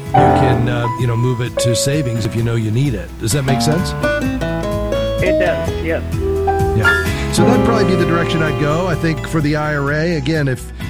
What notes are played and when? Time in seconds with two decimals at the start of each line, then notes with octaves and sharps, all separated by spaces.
0.14 F1 C4 D4 G4 F#5 G5
0.56 D2
0.84 B5
1.57 C#5
3.48 A#2
3.72 D3
4.03 D4
4.21 C4
4.41 E3
4.63 G#3
4.92 C#5
5.26 D#4
5.46 E3
5.68 G#4
6.19 G4
6.47 G5
6.85 F6 G#6 A6
7.38 A#2 G3 G#3 C4 F4 G4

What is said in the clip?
you can, uh, you know, move it to savings if you know you need it. Does that make sense? It does, yes. Yeah. So that'd probably be the direction I'd go. I think for the IRA, again, if